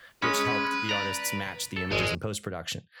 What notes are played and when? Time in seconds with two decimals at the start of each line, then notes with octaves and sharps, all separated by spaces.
0.22 G#3 C#4 B4
0.89 D5 A#5
1.76 A4
1.91 G#1 G#3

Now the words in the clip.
which helped the artists match the images in post production.